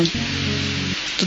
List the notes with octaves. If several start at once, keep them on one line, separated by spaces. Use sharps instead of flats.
F#2 C#3 A#3
G#3
F#3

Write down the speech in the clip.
ہم۔ تو